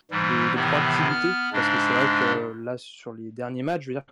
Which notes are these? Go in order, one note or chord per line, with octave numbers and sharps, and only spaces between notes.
G#2 E3 G3
A2 C3 D#3 E3 B3
B3 F6
G#2 C#3 G#3 D4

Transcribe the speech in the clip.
de, proactivité, parce que c'est vrai que là, sur les derniers matchs, je veux dire,